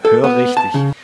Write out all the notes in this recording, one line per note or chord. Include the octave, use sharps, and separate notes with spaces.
A4
B3
A5
C#3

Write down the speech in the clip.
Hör richtig,